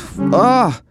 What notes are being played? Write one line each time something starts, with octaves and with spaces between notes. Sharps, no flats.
D3 G3 C#4